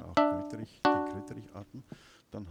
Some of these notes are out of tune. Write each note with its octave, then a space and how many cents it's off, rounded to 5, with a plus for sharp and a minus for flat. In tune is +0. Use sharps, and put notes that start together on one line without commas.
D4 +10 E5 +0
D4 +0 F#4 +0